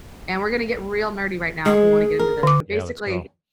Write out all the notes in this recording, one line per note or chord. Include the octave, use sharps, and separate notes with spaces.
G#3 G#4
A#4
D3 D6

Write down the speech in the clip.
And we're going to get real nerdy right now if we want to get into this. But basically, yeah,